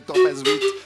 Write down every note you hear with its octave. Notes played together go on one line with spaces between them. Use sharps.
F#4
G#4
G4